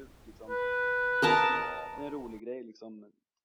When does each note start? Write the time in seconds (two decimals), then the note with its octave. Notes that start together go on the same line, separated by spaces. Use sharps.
0.49 B4
1.22 A#4 D#5 A5